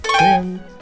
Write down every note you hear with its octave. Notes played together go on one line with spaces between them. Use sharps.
A4 G5 G#5 C#6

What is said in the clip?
虽然。